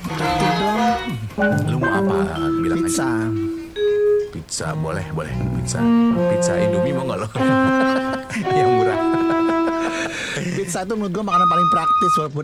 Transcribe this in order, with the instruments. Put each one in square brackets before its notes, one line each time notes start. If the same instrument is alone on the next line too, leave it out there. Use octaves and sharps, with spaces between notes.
[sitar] B2 D#3
D3 F3 E4
D3 A#3 G4
G#3 G#4
B2 A#3 B3
F#4
[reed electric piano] G#3 D5 G5 F#6
G#2 B2 D3
D#3
E4 C#5 C6 G6
G3
G3 G4 C#5
[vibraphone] E4
G#4
[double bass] D#3
B1
A#3
F3
[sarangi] C4
F#4
E4
[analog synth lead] D#6